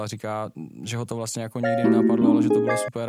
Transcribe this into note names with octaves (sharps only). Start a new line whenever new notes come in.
C#5 F5 F6 A6 A#6
A3 A#3 E4 F#4 G4
A3 C4 D4 D#4
G#4 G#5
C5 D#5 G#5 D6 G#6 C7